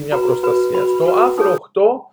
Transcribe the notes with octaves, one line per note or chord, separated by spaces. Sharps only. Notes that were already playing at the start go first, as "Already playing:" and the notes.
F#4 B4 A#5
F#4 B4
F#4 B4 B5
F#4 B4
D#4 G#4 C#5 D#6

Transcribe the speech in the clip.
μια προστασία. Στο άρθρο